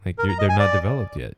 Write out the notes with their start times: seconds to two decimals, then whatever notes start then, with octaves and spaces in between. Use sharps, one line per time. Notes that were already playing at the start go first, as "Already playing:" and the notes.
0.18 A#4
0.29 A#5
0.39 D#5
0.49 G#5
0.59 D5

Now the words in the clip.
like they're not developed yet.